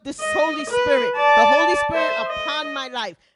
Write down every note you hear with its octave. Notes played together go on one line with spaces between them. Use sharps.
D#5
B4
D5 A5
C5 E5
D#5